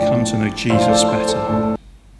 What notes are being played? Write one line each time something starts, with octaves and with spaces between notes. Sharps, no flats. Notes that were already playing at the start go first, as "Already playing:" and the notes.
Already playing: A2 F3 D4 D5 G5
A2 F3 D4 C5 F5
A4 D5
C5
A4
A2 A3 D4 A4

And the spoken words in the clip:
come to know Jesus better,